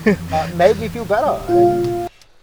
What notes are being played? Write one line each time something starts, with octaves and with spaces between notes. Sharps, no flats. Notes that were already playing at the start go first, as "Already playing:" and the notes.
Already playing: E3
F2
F2
E3
A2
A2
G3
A#2 F4 F5
A#2